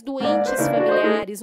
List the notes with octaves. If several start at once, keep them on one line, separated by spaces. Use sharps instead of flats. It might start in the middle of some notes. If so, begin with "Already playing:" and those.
G#2 A#3 D5
B4 C5
C#3 A#3 D4 E4
D4 F#4
C5 D#5
A3 E4 G#4